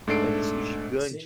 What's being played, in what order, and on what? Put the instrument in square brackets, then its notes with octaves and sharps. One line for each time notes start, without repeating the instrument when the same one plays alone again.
[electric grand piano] G#2 A3 D4 A4 C7 D7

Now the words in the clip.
deve ter sido gigante.